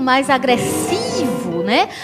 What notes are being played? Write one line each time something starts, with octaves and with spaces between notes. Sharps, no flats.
G3
C4 C#4 F#4 G4 B4
F#2 A#2 E3 A3 A#3 D#4
F3 A3 F5 G5
C#3 G3 A#3 C4 B4
B4